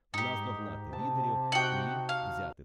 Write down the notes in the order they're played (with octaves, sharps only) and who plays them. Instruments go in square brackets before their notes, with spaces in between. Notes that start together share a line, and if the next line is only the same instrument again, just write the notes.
[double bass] G#2 [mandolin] D#4 G4
[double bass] C3 [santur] A5
[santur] D#4 F#4 [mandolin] F#5 G5
[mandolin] F5